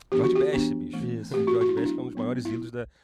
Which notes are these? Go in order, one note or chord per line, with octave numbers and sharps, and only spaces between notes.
E3 B3 D4 G4
F#4
G4
E3 B3 D4
E3 A3 C4
E3 A3 C4 G4
F#4
F#4
E4
F#3 B3 D4
E4
F#3 B3 D4
E4